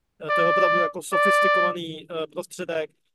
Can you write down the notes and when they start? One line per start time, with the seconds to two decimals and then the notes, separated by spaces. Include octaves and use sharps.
0.29 D5
1.13 D5